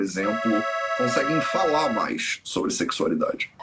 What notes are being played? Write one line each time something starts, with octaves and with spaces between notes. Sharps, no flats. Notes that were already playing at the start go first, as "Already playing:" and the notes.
C#5 E5